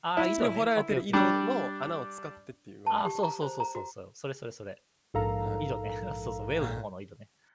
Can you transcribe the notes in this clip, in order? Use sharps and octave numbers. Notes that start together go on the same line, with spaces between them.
E4
G3 D4
A5
G4
A#5
C5
A#5
F#4
A#1 G#2 A4 A#4 F5 A#5